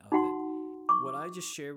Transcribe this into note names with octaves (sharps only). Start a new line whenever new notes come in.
D#4 F#4 F#5 C6
C#6 D6